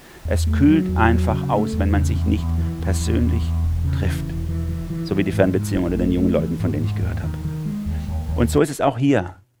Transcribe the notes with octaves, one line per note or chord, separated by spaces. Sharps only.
E2
A3
F#3
E2
F#3
C#3
A3
E2
C#3
E2
E2
E3
E2
E2
E2
E2
E1
C#3
E3
E1
E3
E3
E3
E3
G#2
G#2
G#1
A3
A3
E3
G#2
G#2
D#2
D#3
D#3
G#3
D#2
D#2
D#2